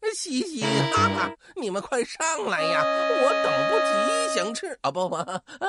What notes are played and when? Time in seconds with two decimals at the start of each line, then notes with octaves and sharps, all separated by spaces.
0.62 C#3 E4 A#4
0.97 G2
2.58 C#4 D#5